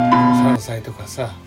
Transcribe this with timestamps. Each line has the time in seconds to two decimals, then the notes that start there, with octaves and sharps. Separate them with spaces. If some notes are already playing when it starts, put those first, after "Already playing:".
Already playing: B2 F5
0.12 B2 B5